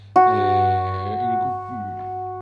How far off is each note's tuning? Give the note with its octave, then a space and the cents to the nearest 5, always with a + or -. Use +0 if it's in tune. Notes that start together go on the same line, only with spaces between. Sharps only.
F#4 -5